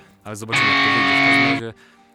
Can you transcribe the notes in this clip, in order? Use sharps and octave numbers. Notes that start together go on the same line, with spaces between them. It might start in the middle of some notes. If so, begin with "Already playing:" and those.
C#3 F#4